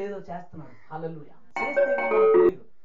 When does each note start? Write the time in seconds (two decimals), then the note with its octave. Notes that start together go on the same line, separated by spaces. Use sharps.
1.56 G5
1.77 C#5
1.98 G5
2.11 A4
2.34 F4